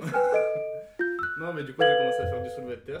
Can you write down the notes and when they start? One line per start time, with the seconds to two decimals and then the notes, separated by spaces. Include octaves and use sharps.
0.14 B4 G5 G#5 F6
0.32 A4 D#5 D7
0.99 F4 G6
1.19 E6 F#6
1.79 A4 B4 F5 G#6 F#7